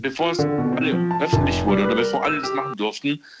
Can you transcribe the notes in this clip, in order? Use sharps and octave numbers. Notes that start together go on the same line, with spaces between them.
F4
D3
B2
C4
F3
A5
F1
G3
B4
A#4
E6
G4